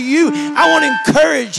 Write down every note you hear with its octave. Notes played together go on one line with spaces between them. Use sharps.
D4
A5 G6